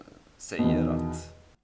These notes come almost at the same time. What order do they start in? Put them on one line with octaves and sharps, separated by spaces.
B2 E2 D#3